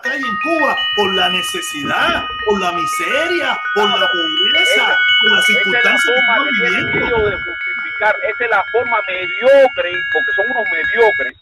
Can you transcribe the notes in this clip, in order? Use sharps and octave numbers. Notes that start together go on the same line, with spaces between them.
A#6
D#6
D#7
A#6
F#7
A#6
F#7
D#7
D#6
D#7
D#6
D#7
D#6
A#6
D#6
D#6
C#7
F#6
F#6
C#7
F#6
F#7
F#6
F#7
F#7
C#7
C#7
F#6
F#7
F#6
C#7
F#6
G#6
F6
C#7
F6
G#6
F6
C#7
C#7
F6
F6
C#7
F6
F6
G#6
F6
F6
G#6
C#7
F7
F7
F7
C#7
F7
G#6
G#6
G#6
G#6
C#7
G#6
G#6